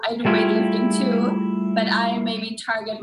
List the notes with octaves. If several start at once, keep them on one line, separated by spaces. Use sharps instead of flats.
G3 A3 E4 F4 G4 G#4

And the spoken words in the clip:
I do weightlifting too but I maybe target